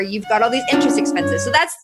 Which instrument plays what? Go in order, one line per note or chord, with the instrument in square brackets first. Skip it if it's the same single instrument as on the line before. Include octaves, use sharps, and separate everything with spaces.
[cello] F#5
[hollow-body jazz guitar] C#4 D4 F4
[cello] G2 C#5